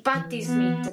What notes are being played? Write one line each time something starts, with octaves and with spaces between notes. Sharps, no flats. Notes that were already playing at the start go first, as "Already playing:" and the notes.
E3
B3